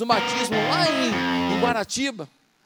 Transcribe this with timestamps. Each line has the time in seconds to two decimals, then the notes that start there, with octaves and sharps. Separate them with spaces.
0.13 B3 A#4
0.53 D#3 F4
0.86 E4 D#5
1.12 F2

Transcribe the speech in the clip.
um batismo lá em, em Guaratiba.